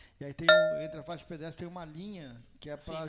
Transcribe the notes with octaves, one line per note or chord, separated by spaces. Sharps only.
D#5 F6